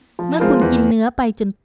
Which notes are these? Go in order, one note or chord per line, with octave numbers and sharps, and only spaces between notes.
F3
G#3 C4 F4 A#4
E2